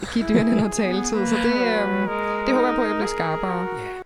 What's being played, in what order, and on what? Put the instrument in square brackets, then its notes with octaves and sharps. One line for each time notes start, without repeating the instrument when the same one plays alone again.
[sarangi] E4 [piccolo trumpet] G#4
[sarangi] B3
[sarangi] A#3 [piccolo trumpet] B4
[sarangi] F#3
[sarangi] G#3 [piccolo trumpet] A#4
[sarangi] D#4
G#4
F#4